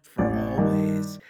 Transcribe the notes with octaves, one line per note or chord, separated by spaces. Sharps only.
A1 D5
G2 D#3